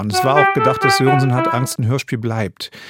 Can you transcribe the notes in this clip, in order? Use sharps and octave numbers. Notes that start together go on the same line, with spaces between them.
F#4
G4
A4
G4
F#4
E4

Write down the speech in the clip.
Und es war auch gedacht, dass Sörensen hat Angst, ein Hörspiel bleibt.